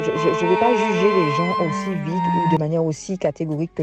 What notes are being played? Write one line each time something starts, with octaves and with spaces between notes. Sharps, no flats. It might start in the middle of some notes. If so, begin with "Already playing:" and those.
Already playing: A3
C6
A#5
C6
G3
F3 A#5